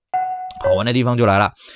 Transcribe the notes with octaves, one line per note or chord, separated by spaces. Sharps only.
F#5
C#5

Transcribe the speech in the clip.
好玩的地方就来了。